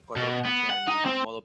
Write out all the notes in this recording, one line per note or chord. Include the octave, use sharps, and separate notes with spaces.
B2
B3
F#5
D#4
C4